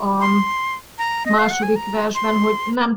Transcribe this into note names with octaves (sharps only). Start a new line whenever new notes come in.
C6
A#5
D#5
F5
F#5
G#5
A#5
C6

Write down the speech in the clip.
a második versben, hogy nem